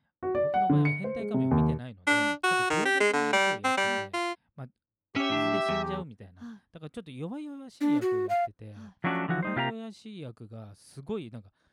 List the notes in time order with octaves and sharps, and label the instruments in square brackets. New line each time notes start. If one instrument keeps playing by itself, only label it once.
[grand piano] F#4
D5
F#5
D3
C#7
C5
G#3
C3
D#2
[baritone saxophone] D4
F#4
D#3
G4
G#3
D3
G3
C4
G3
F4
[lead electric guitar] C#4 C#5 [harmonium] G4 [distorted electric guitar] E5
[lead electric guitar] A2 D4
E2
[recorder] D4
F#4
F5
[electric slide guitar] F3 F#3 A3 C#4 D4 F#4
D3 E3 F3 F#4
G3 D#4 C5
C3 F4 G4 F5 G#5 A#5